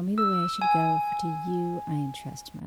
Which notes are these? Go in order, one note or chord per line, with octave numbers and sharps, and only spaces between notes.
E6
G#5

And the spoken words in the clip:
me the way I should go, for to you I entrust my